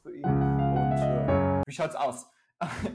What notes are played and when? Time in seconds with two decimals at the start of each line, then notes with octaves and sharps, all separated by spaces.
0.24 C#2 C#3 F3 F#5
0.41 F#5
0.59 F5
0.76 F#5
0.91 E5
1.02 D#5
1.28 F#2 C#3 F#3 C#5